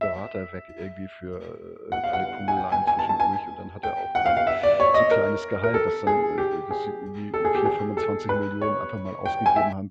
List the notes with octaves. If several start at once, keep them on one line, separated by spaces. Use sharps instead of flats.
E5
F#5
F5
F#5
G#5
G5
G#5
G#5
A5
A5
G#5
G5
F#5
F5
F5
E5
D5
C#5
D#5
A#4
A#4
A4
G#4
G4
G#4
A4
G#4
G4
G#4
A4
B4
C#5
G5
G#5
E5